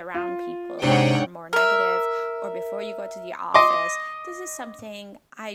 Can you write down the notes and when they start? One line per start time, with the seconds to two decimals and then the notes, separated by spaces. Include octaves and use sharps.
0.14 F4
0.82 G#2 C3 D4 C#5 F#5 G5 G7
1.53 A#4 E5
3.54 D#5 C6 D6